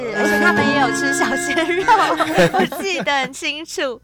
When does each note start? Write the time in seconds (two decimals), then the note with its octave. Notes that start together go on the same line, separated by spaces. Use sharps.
0.14 G#3 G#6
0.56 C#3 A3
0.80 F4
1.80 D#3